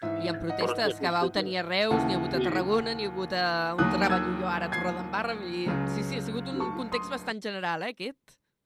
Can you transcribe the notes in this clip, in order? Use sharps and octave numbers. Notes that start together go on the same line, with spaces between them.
G#2 E3 E5
D#5 F#5
D#2 C#3 E3 F#5 A5
D#2 D#3 F#3 D#6 F#6
E6 G#6
G#6 C7
C#2 C#3 F#3
A5 C#6
C6 D#6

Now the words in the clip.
I en protestes Però- que vau tenir a Reus, n'hi ha hagut a Sí. Tarragona, n'hi ha hagut a on treballo jo ara, a Torredembarra, dir, sí, sí, ha sigut un Sí. context bastant general, eh, aquest.